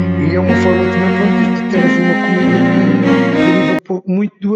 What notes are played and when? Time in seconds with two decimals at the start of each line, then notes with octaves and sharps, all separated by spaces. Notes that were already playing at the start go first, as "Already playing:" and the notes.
Already playing: F#2 F3
0.47 F#3 A#3
1.76 G#3 C4
2.40 A#2 F3
3.04 A#3 C#4
3.35 C4 D#4